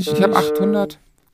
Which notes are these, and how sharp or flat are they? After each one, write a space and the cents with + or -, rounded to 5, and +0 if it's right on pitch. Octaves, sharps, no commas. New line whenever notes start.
D3 +45